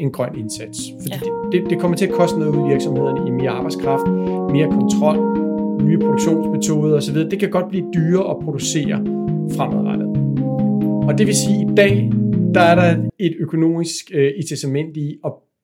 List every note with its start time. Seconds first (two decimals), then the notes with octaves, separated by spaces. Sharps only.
0.13 F#3
0.34 D#4
0.56 A#2
0.79 C4
1.00 F#3
1.22 A#4
1.44 G#3
1.66 F4
1.88 C4
2.10 A#4
2.31 G#3
2.53 F4
2.75 C4
2.96 A#4
3.18 F#3
3.40 F#4
3.61 C#4
3.84 A#4
4.06 F#3
4.27 F#4
4.49 C#4
4.71 G#3
4.92 G#3
5.15 A#4
5.35 D#4
5.58 G#3
5.79 G#3
6.01 A#4
6.23 D#4
6.45 G#3
6.67 G#3
6.89 F4
7.10 C4
7.32 G#3
7.54 G#3
7.76 F4
7.97 C4
8.19 F4
8.41 D#3
8.62 C4
8.85 G#3
9.06 F4
9.28 D#3
9.51 C4
9.71 G#3
9.94 D#4
10.15 C#3
10.37 C4
10.59 G#3
10.81 D#4
11.02 C#3
11.24 C4
11.46 G#3
11.68 D#4
11.89 A#2
12.11 G#3
12.33 F3
12.55 D#4
12.78 A#2